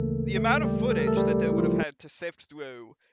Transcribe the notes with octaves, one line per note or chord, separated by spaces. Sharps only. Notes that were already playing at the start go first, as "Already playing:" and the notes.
Already playing: D2 C#3 E3 A3 A#3 A4 A#4
A3 A4
G3 G4
A4
A#4
A3 A4
G3 G4
E4
F3 F4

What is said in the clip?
the amount of footage that they would have had to sift through